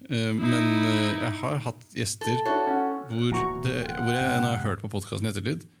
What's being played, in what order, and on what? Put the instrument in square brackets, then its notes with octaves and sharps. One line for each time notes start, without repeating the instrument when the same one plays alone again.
[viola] D#4 E4
[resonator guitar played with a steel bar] A4
[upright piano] D4 E4 C#5 [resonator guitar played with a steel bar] F#4 A4
[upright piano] C#4 F#5
[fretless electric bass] D1 E3 A#3 [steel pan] F#4 A#5 C#6
[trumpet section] F4 F#5 G5
[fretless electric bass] G#2 C3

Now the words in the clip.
Uh, men uh, jeg har hatt gjester hvor, det, hvor jeg, når jeg har hørt på podkasten ettertid,